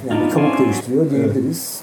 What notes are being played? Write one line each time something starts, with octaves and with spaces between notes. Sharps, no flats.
B3 D4 D#4 F4
C#4 E4 C5 D5 G#5
F#3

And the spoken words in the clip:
Yani bir kabuk değiştiriyor diyebiliriz.